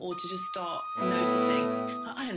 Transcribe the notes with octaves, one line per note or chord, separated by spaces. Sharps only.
D#6
A2 B3 E4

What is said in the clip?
or to just start noticing. I don't